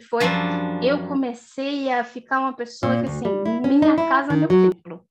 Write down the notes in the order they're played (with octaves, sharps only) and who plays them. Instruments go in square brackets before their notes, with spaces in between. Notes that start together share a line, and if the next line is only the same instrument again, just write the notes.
[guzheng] F#2 F3 G3 D4 E5
[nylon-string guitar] A#2
D2
G3
E4
C#4
D#4
E4
D#3
F#3